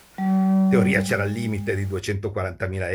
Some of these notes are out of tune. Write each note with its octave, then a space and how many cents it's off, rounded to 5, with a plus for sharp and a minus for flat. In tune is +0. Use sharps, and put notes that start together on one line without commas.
G3 -45
G3 +45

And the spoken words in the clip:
teoria c'era il limite di 240.000